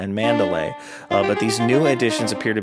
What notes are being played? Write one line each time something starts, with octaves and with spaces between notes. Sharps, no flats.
D4
F4
G4
G#4
G4
F4
D#4
F4
D#4
D4
C4
C4